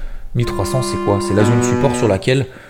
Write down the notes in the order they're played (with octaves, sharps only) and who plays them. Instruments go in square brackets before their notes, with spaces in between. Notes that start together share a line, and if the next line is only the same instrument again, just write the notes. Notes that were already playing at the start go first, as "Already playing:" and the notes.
[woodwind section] G3 F4
[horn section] B2